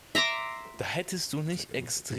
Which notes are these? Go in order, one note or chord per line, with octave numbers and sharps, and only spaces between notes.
E5 A#5 C6 D6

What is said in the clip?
Da hättest du nicht extrem.